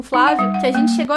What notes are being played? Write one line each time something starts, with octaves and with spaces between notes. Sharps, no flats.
D#4
F#5
G3
F#5
A#3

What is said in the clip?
o Flávio, que a gente chegou